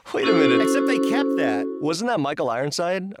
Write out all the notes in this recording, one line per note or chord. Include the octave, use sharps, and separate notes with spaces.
C#4 E4 F#4 A4 C5